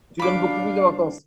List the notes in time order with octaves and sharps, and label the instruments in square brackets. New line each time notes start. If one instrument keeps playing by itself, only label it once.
[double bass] G3 D4 [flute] F5 [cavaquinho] B5 D6